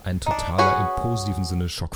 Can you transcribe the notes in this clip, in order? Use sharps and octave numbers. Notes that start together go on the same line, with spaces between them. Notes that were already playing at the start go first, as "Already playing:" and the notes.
D4 D#4
C#4 F#4 G#4 B4 C#5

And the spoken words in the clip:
ein totaler, im positiven Sinne Schock